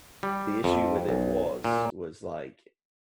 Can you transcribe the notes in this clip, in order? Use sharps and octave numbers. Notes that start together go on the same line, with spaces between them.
G3
F2
B1
A#2